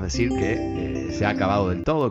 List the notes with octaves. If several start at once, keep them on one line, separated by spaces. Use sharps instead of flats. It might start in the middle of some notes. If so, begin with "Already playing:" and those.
Already playing: C2
D3 C4
G2 G4
E4
G2 D4
D3
D3 E4
D4
E2
C4
E2 D4
D3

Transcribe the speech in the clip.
decir que eh, se ha acabado del todo